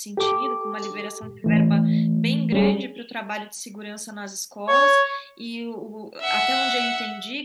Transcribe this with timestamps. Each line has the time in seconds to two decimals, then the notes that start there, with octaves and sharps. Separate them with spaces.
0.17 G4 A4 D6
1.44 E3 A3
2.52 G3 C#4 G#4
4.68 C#5
6.20 E5 F#5